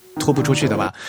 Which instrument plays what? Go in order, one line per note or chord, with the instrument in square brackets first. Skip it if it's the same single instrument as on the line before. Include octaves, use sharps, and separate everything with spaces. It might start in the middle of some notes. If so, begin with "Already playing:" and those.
Already playing: [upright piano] F#4
[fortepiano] D#3
D#3
D3
[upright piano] A2 E3 A3 C4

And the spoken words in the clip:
拖不出去的吧？